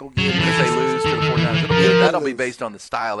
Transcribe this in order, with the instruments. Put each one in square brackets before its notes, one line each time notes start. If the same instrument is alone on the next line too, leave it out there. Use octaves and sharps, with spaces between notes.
[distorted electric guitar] F#3
F3
[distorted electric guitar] E3 [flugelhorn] A4
[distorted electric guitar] D#3
D#3
E3
E3
[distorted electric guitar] F3 [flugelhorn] A#4